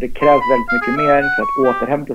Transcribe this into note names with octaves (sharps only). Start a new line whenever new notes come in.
C6
B5
F5
G#4
E5
F#5
C#6
G4